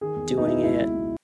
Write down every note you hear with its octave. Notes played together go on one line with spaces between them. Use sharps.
D#3 G#4
E2
F#1
D#4
F#1 E4
C#2 E4
B2
B2